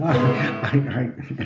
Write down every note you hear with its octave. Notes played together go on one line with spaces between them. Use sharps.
G#2
B3
G#3
A2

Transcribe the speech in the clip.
I,